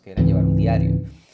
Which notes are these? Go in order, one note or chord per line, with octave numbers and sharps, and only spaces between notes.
C#2 G#2 E3 C4